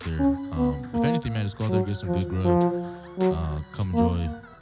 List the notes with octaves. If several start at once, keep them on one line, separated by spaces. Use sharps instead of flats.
C#4
B3
A#3
F#3
F3
F3
F#3
A#3